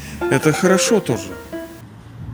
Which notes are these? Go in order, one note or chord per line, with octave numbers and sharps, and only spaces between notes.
F4 A5
A5
A#4 G5
G5
F4 C5
A#4
E4
A#4
E4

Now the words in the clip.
Это хорошо тоже.